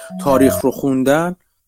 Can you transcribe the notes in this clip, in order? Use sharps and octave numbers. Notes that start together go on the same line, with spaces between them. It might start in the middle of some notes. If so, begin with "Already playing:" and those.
Already playing: E5
F#3
F#2 D#5
E5